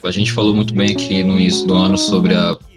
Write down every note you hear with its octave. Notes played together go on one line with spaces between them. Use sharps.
A#2
G#3
A#2
F#4
C#4
C#4
G#3
F#4
D#4
D#4
G#3
G#3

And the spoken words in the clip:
A gente falou muito bem aqui no início do ano sobre a,